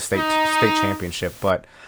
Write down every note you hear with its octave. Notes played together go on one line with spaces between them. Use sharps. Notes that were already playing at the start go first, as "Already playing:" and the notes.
D#4